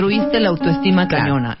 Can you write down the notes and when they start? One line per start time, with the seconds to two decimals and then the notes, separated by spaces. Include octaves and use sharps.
0.12 C#4
0.18 D4
0.60 C#4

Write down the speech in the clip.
destruiste la autoestima Claro, cañona.